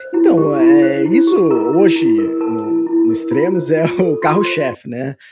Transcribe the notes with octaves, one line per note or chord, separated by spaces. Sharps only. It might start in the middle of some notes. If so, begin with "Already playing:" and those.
Already playing: C5
E4
G4
E4
C5
E4
G4
A#4 A#5
E4
E4
A#4
A#4 A5
E4
E4
A#4
F4 A#5
C5
F4
A4
F4 C6
C5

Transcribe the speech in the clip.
Então, é, isso hoje no, no Extremos é o carro-chefe, né?